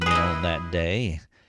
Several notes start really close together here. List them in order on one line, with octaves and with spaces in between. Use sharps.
B4 G#4 D#5 E4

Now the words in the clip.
me on that day,